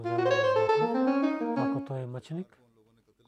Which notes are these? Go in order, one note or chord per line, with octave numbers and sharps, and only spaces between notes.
F4
F#4
C5
C#5
C5
A4
A4
A#3
C4
C#4
D#4
A#3
C#4